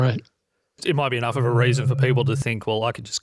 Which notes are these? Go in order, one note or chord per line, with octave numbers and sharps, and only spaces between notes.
B2
C#3
C3
C#3
C3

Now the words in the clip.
right It might be enough of a reason for people to think, well, I could just